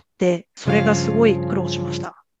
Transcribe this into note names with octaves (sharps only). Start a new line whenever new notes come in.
G2 C#3 F3 F#3 C#4 F5